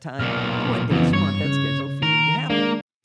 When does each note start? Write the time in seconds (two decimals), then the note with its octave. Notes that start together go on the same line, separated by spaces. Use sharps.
0.19 B1 A#2 F6
0.90 F2 C#3 E3 B3
1.13 G2 C#5
1.45 C#3
2.03 D#3 A#4
2.50 G#3 A#3 D4